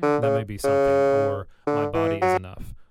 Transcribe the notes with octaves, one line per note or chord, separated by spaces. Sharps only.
D3
C#3
C#3
D3
E3
F#3